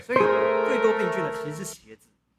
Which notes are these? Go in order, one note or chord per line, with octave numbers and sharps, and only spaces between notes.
A3 G#4 A#4 C5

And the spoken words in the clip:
所以最多病菌的其实是鞋子。